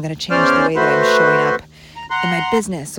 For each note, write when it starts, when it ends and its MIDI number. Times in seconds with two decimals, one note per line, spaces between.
0.31 0.67 40
0.31 0.67 61
0.31 0.67 72
0.31 0.67 74
0.31 0.67 89
0.76 1.55 57
0.76 1.55 66
0.76 1.55 71
0.76 1.55 72
1.96 2.06 82
2.10 2.58 78
2.10 2.58 82
2.10 2.58 84